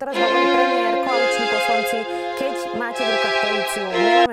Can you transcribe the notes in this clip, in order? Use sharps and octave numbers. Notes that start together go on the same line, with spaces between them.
C#4 F4 C5
G#4 C5 F5
F4 G#4 C5 F5
G4 C5 E5 G#5
F4 A#4 E5